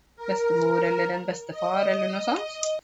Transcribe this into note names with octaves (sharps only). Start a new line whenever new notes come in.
A#4
D#5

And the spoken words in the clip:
bestemor eller en bestefar eller noe sånt.